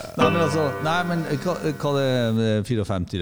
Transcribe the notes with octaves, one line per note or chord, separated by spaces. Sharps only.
G2 B4 D6 E7 F#7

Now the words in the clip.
Nei, men altså Nei, men hva, hva det er 54?